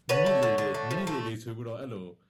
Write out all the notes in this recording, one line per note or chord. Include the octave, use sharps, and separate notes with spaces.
D3 B4 C#5
A3
D3
D3
A3
F3
A3